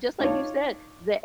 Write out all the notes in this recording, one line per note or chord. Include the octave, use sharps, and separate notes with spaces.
D4 D#4 F4 C#5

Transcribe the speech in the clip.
just like you said, the